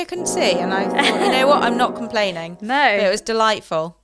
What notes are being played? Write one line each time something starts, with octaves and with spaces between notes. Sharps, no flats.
C3 F#3 A#3 B3 D#4 G#4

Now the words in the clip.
I couldn't see. And I thought, you know what, I'm not complaining. No. it was delightful.